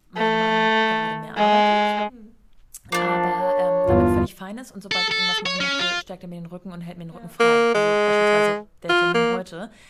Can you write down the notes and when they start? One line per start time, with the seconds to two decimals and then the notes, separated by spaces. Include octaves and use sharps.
0.16 A3
1.37 G#3
2.92 F3 A#3 D4
3.41 C#5
3.86 G1 E2 F4
4.91 A4
5.11 A4
5.46 C#5
5.61 C#4
5.79 F4
7.40 A#3
7.75 G#3
8.89 F4
9.14 A#3